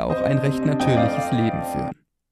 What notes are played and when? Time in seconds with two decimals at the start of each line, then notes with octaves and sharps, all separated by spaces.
0.09 C3 C5 D#5
0.27 D4
0.45 C3
0.62 D4
0.80 F2 D#5 G5
0.97 A3 D5 F5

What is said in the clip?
auch ein recht natürliches Leben führen.